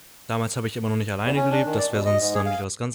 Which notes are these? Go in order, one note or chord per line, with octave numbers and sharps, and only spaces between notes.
E2
C#4
D4
D#3
D5
B2
D#5
G#2
G#4
F5